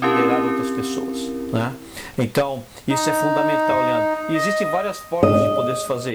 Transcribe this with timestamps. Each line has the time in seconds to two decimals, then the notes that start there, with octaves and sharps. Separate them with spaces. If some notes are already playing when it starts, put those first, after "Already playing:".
0.02 C4 C#4 E4 G4 A#4
2.90 D#4
4.34 D#5
5.23 D#5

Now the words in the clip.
liderar outras pessoas. Né? Então, isso é fundamental, Leandro. E existem várias formas de poder se fazer